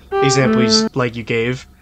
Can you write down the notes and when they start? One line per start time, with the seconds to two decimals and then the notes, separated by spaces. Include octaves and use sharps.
0.12 G4
0.42 A3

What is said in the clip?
example you, like you gave,